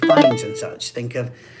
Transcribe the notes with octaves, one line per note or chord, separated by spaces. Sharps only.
E4
E5
D4
E5
A4